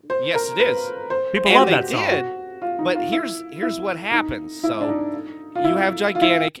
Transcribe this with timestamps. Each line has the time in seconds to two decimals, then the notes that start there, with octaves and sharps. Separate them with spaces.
0.10 C5
0.35 A#4
0.60 B4
1.10 C5
1.36 C5
1.50 F#4
1.61 G4
2.11 F#4
2.62 F4
2.79 D#4
2.95 F4
3.12 E4
3.62 E4
4.13 D#4
4.63 E4
4.81 D4
4.89 D#4
5.55 F4
5.64 E4
6.15 F4
6.21 E4
6.29 F4